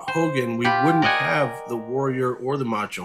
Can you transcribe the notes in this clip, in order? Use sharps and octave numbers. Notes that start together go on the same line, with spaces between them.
C5
F4 G4 B5
A#4 D5 D#5 F#5 G#5